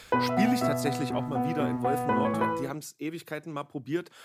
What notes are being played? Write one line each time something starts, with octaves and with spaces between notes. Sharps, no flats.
B2 B4
E5
B3
F#5
B2 E5
B3
B2
B3
B2
B3
A2 B4
C#5
E3
B4